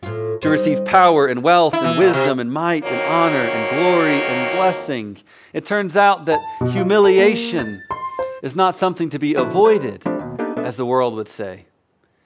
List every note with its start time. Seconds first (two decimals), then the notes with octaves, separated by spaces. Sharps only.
0.03 A2 F4
0.43 G3 D#4 C5
0.91 F4
1.73 E4
1.84 E3
2.01 A#2
2.13 C3
2.84 F2 D#3 A#3 F#4 C#5
6.32 A5
6.61 B2
6.77 F4
7.04 A4
7.19 A#3
7.59 A6
7.91 C6
8.19 C5
9.38 B2 D3 F3 E4 F#4
9.65 G3 B4 C5
10.06 F3 G3 A3 C4 D4
10.19 D#2 B2
10.39 A#3 B3 D4 D#4 G4 A4
10.56 G#3 B3 D4 A4 B4 E5